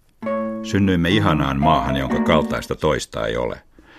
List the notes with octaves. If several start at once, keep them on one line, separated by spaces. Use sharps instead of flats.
A2 C#5
D#3
C3 F5
G#2 E5
A3 A#3 D4 F#4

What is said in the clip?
Synnyimme ihanaan maahan, jonka kaltaista toista ei ole.